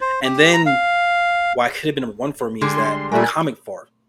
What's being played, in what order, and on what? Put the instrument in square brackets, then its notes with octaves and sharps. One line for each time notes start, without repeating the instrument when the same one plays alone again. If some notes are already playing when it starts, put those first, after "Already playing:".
[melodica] C5
G4
A#5
F5
[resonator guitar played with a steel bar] D3 G3 G#3 [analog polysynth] C6
[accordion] A#2 G3 A3 [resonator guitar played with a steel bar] A#4 [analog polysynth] G#5 F#6